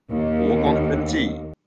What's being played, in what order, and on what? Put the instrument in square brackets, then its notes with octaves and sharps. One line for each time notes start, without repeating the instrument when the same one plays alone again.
[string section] D#2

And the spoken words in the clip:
国光生技，嗯，